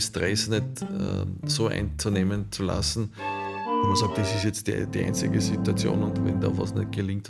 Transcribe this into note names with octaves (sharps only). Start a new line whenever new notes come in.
A2
C3
G3
F#2
D3
D2
F#3
G1
D2
G2 G4 C#5 A5
A#3 D4 B5
C#4 G4 A#4 E5
G#1 A2 D3 E3 F#3 C4